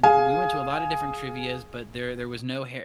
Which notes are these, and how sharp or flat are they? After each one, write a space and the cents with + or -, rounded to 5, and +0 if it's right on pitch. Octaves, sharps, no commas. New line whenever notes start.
G#4 +0 F5 +10 G#5 +15